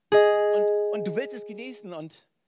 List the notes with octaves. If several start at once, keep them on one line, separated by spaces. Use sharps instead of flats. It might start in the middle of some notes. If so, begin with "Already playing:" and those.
G#4 D#5